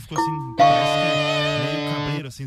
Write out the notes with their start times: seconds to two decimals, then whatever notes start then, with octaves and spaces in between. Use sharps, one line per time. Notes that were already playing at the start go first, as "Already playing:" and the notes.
0.16 E4 D6
0.60 D4 A4 D#5 F5 C#6